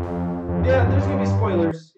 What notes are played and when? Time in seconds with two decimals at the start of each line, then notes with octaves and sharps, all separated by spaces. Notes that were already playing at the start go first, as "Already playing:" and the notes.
Already playing: F2
0.49 F2
0.60 E2
0.65 F2
0.73 F#2
0.81 G2
1.44 G2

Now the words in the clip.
yeah, there's gonna be spoilers.